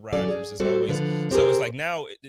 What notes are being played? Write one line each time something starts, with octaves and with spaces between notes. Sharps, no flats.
F#3 C#4 A4 D5
G#4
G3 C4 F#4 A4
D3 F3 B4
C4 G4 G#4 A#4